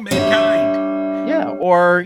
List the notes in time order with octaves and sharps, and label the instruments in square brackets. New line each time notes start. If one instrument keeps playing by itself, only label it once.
[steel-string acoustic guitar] G3 D4 C#5 E5